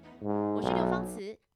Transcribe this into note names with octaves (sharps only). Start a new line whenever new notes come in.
G#2
B1